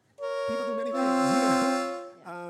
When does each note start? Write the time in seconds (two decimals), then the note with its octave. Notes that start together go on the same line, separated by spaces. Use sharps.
0.21 A#4 C#5
0.94 C4 F4 E6